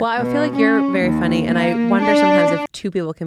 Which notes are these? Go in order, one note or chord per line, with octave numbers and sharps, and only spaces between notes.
B2
C#4
D#2
A#3
D4